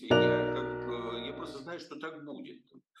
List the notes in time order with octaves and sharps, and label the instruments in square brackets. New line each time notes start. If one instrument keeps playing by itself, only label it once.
[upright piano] B1 F#3 A#4 D5 F#6 F7